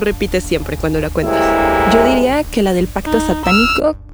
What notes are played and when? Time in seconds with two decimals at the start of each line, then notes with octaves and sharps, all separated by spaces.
1.23 A2 C3 G3 G#3 A#3 E4
3.05 D#4
3.46 E6 F6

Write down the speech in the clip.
repites siempre cuando la cuentas? Yo diría que la del pacto satánico